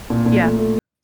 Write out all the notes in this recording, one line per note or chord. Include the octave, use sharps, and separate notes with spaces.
A#2
A#2
A3
A3